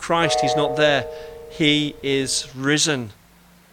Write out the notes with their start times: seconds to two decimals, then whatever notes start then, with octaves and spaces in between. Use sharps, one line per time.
0.22 A4 A#4 C#5 D#5 F#5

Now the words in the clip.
Christ, he's not there. He is risen.